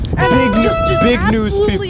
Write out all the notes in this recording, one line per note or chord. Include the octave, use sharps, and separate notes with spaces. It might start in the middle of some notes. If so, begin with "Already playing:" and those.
B4
E5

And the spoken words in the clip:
and Big just, just big news people.